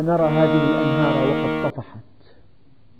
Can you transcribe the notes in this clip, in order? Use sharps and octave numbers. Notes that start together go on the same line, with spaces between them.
D#3 A#3